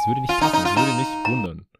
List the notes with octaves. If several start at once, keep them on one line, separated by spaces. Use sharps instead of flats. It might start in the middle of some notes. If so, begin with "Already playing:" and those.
Already playing: G#5
F4
D#4
D#4
F4
D#4 A#5
A#5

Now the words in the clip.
Es würde nicht passen. Es würde mich wundern.